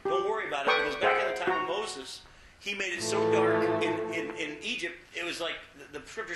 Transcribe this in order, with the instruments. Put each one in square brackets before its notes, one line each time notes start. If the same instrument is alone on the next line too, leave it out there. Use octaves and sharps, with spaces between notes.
[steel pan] G4
A4 B4 D5 G5 C#6 D#6
G#4 C5 E5 F#5 G5
F#4 A#5
[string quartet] A2 E3 F3 A3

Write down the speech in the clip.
Don't worry about it because back in the time of Moses, he made it so dark in, in, in Egypt, it was like the, the scripture